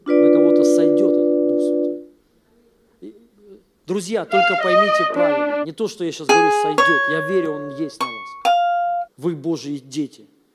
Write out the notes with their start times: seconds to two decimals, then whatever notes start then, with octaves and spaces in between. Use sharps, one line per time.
0.06 D4 F4 B4 D5
4.31 F5
4.62 D#5
5.14 D4
6.29 G#4
6.78 C#5
8.00 C#6
8.45 F5